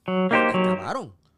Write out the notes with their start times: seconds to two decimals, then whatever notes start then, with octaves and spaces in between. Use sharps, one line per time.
0.08 F#3
0.31 A#3 D#4 G4 C5
0.54 F#3